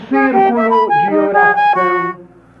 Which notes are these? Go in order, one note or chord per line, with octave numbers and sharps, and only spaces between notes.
G#4
G4
E5
B5
G#5
D#4
G#4
G#5
F#4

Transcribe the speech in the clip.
círculo de oração